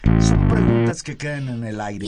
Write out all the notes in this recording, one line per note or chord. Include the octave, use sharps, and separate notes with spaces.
A1
G1
A#1
A#2